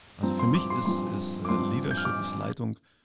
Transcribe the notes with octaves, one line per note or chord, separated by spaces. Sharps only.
G2 F3 C4 A#5
C6
D6
C6
G2 F3 C4 C6
D6
G2 F3 C4 C6
G6
F6
D6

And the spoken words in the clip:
Also für mich ist, ist äh, Leadership, ist Leitung